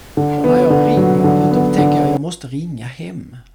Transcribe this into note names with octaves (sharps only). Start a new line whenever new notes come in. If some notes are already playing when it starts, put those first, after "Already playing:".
D3
B3
D3
F#3
D3
B3
D3